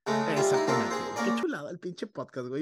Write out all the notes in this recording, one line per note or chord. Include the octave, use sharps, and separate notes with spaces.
C#3 G#3 A3
G3 F4 E5
D#4 E4
A#3 C4 D4 F4 A4 A#4
G#4 C5
A#3 C#4 A#4 D5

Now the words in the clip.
Exactamente, güey. Qué chulada el pinche podcast, güey.